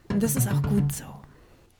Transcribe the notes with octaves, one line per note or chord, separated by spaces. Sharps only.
E3
D3
B2
D3
D3
D3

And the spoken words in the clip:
Und das ist auch gut so.